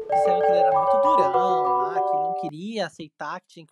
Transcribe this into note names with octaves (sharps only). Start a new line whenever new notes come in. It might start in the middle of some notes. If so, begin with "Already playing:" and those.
Already playing: A4
D5 G5
A4
D5 G5
C#5
G5 B5 D6
C#5
G5 B5 D6
F#4
B4 F#5 B5 D6
F#4
B4 F#5 B5 D6
G4
D5 F#5